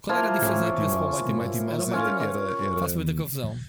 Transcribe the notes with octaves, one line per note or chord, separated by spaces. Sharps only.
F3 A#3 E4 F4
C#4
C#4 F4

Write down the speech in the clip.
Qual era a Era o diferença Mighty desse para o Mouse. Mighty O Mighty Mouse? Mouse Era o Mighty era, Mouse. era, era, Faço muita confusão.